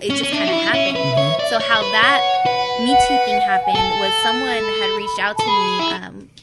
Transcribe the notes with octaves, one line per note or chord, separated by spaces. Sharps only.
C#4
C#4
D4 E5
F#4
E4
C#4
B4
C#5
D5
C#5
C#5
B4
C#5 F#5
B4
F#5
F#5
G#5
A4 A5
B5
A4 A5
G#4 B5
E4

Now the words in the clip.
It just kind of happened so how that mitú thing happened was someone had reached out to me um,